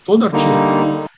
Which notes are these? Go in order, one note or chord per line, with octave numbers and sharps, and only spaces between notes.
D3 G3 A#3 D#4